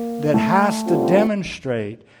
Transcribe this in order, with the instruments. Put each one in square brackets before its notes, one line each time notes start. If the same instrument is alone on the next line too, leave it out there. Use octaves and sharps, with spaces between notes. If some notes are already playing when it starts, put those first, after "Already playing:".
Already playing: [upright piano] A#3
A3
[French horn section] F#2 D3 G3 C4 F4